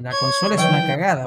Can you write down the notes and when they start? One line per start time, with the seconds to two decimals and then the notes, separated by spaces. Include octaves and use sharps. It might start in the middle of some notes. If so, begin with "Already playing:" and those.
0.12 C#5 G#6
0.58 D3 E3 F#3 G5